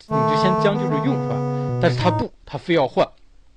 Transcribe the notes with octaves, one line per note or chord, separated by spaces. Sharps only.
D#3 A3
D#3
D#3
B3
A3
C#3 B3
B2
A2 D#4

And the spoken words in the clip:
你就先将就着用，是吧？但是她不，她非要换。